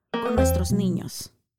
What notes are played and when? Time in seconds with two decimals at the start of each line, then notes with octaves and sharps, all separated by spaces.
0.14 A#3
0.25 B3
0.37 E2 C4
0.70 B2 F#3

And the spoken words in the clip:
con nuestros niños?